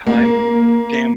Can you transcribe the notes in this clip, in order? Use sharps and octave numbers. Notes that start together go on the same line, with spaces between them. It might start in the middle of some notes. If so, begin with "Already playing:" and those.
A#3